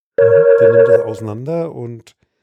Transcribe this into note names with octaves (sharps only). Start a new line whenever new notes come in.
A#4 C#5